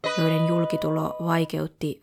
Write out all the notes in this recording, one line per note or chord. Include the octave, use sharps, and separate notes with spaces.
B4 D#5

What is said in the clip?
joiden julkitulo vaikeutti